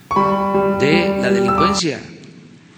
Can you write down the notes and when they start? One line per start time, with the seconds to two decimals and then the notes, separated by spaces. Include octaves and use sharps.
0.11 C#6
0.16 G3 B5
0.54 G3
0.92 G3
1.30 G3
1.48 E6
1.58 D6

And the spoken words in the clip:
de la delincuencia,